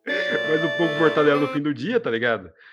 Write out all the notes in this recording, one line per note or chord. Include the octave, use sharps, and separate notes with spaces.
F#3 D5
A#2
A3
A3
A3
A#2
C4
C4